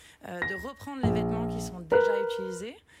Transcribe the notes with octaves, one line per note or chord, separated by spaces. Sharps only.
A#6
A#1
A#4 B4 F#6